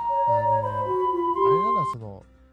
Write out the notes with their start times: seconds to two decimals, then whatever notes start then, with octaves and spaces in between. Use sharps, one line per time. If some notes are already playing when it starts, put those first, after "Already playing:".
Already playing: A#5
0.09 C#5
0.27 D5
0.45 C#5
0.62 C5 B5
0.87 F#4
1.11 F4
1.35 G4 C6